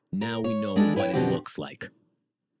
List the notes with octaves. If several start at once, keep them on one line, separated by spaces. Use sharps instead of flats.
A#4
C#5
G#3 B3 D4 A4
E4 B4 C#5 D#5 G5
B2 D3 F3 C4 F#4 G4